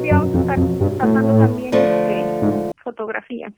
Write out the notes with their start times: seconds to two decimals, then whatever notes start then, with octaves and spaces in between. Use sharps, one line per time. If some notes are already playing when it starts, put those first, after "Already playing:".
Already playing: B2 F#3
0.11 F#2
0.34 F2
0.57 F2
0.80 G2
1.03 A2
1.72 D3 F3 A3
2.42 G#2